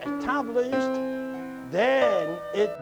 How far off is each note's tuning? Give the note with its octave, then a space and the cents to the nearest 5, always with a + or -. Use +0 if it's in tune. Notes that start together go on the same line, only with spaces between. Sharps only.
D4 -45
C4 +0
D5 +25